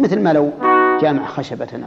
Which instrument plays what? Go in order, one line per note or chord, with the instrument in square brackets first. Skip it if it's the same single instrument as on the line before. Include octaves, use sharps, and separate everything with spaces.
[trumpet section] B3 D#4 F#4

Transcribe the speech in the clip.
مثل ما لو جامع خشبة